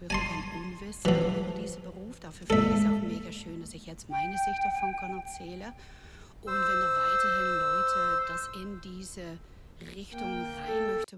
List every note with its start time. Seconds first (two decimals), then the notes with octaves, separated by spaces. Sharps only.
0.10 G#5 A5 C6
1.05 E3 F3
2.50 G#3 A#3 A4 E5
4.11 G5
6.47 C5 E6
10.12 A#3 G5
10.66 A4